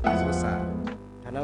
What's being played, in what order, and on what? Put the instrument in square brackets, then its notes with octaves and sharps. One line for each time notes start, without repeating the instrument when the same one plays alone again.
[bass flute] F3 [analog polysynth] G#3 A3 B3 [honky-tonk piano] E4 F#5